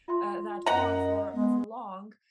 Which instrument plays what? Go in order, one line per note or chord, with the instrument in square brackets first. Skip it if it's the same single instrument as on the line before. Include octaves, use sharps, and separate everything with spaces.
[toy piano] F4 E5 C6
[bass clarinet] F#2 [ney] D#5 [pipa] F#5 A#5
[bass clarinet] G#3 [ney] B3